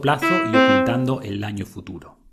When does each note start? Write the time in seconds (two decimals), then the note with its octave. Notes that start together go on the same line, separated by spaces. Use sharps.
0.22 E4
0.53 C4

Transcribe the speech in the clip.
plazo y ocultando el daño futuro.